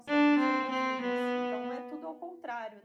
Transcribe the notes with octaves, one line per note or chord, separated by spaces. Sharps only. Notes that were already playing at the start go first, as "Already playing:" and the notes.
D4
C4
C4
B3